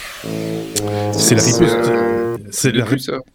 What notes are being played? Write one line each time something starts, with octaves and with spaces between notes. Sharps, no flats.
A1
G#2
A1
A#2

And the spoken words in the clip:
C'est la riposte. C'est la riposte.